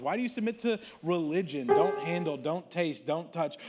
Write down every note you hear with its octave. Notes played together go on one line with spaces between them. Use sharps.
G4 G#4